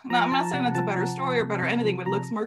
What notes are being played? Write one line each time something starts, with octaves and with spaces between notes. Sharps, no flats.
F3 A#5
F3 A5
C3 F#5
F3 A5
F3
F3
C3
C3
F3
C3 A#5